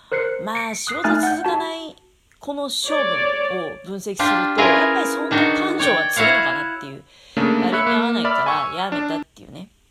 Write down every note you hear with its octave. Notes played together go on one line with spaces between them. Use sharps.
A#4 C5 F#6 C7 C#7
C#7 D7
D#6 F#6 C7
A3 D#4 G#5 F6 F#6 A6
F#5 G6
F#4 A5
C#5 D5
D4 F4 G4
C#4 E4 F4 G#4 A#4 B4
D#3 D4 D#4 F#4
C#5 D5 G5
E4 F#4 C#5 F5 F#5
C#3 A3 A#3 D4
C#5 E5 B5 F#6 C#7
A#3
D5 E5 B5 F6
G#5 C#6 E6
D4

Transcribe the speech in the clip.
まあ仕事続かないこの性分を分析するとやっぱり損得感情は強いのかなっていう割に合わないからやめたっていうね、